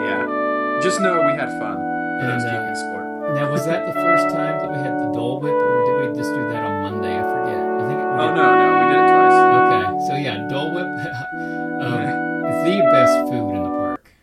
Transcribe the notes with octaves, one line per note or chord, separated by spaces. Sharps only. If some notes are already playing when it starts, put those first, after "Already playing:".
Already playing: B2 A3 D4 B4
D5
E3 B3 D4 E5
F#5
F#5
A2 A3 D4
D5
E5
D3 F#3 D4 E5
E5
F#5
D3 A3 D4 B4
B4
A4
A2 F#3 A3 D4 F#4
E3 B3 D4 F#4
D3 F#3 D4 F#5
F#5
E3 B3 D4
F#5
E5
B2 B3 D4 E5
D5